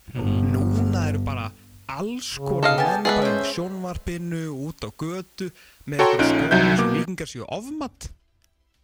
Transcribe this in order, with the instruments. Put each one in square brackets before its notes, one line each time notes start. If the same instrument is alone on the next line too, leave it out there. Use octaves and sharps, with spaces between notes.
[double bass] G1
[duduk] C#3
[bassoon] D#4 [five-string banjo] A4 D#5 F5
[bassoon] B3 [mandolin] G4 G#5 A5
[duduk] G#3 [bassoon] B3 [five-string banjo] G#4 A4 B4 [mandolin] D5 E5
[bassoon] C#4 [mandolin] C5 E5
[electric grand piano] F#4 A4 C#5 G5 A#5 C6
A#1 C#4 D#4 F4 F#6 D7
C2 F#3 D#4 E5 G6
B2 A#3 D6